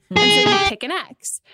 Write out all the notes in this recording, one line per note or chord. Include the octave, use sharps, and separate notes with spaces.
G#4
G#4
G4